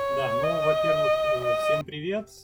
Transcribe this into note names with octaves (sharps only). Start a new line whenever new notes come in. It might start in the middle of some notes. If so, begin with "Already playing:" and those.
Already playing: C#5
D#5
D#5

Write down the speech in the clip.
Да, ну, во-первых, э, всем привет.